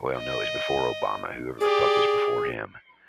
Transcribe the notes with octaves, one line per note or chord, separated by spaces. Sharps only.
D#5
G4 G#4 D5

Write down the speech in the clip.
Well, no, it was before Obama. Whoever the fuck was before him,